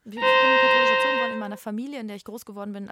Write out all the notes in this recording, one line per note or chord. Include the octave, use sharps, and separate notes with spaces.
C5 A#5